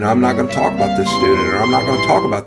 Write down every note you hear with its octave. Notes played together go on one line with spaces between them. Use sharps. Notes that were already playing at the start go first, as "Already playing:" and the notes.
Already playing: G#1 G2 G3 A#3 E4
C#5
C#2 C3 G3 A#3 E5
F5
E2 C#3 E3 G3 C6
C6
A#1 G#2 E3 G3 C6
C6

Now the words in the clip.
know I'm not going to talk about this student or I'm not going to talk about